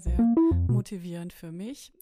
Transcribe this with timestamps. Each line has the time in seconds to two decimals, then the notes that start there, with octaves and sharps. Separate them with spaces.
0.06 B1
0.19 A#3
0.37 E4
0.51 F2
0.69 B2